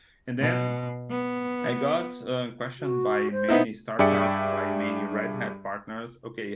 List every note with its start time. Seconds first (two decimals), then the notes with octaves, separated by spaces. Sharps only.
0.41 B2
1.10 B3
2.80 F#4
3.32 C5
3.48 B3 D#4 E4
3.99 G2 G#4 D5 E5 G5 C#7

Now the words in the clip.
and then I got a question by many startups, by many Red Hat partners. Okay,